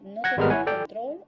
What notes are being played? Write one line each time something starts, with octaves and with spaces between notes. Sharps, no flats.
F#5 G#6 A#6
G#1 G3 G#3 B3 A#4 F6
E4 C#5 F#5 G#5
A4 D5 G5